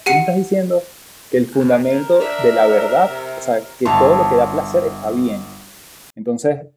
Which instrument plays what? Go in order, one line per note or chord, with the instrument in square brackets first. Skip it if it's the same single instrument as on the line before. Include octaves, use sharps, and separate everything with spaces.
[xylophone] G4 F#5 C#7 D#7
[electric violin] A#4
[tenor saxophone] D4 [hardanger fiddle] E5
[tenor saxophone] D4
C3
[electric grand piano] G1 E5 C6 [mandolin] C#5 A5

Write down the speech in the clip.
tú me estás diciendo que el fundamento de la verdad, o sea, que todo lo que da placer está bien. Entonces,